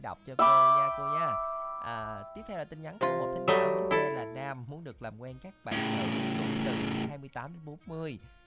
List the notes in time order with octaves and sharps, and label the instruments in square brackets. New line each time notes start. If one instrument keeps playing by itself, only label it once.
[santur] E5 G5 B5 D6
[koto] C3 F4
F#3 G3 A3 A4 D#5 E5
E4 A4
[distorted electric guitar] A2 C#3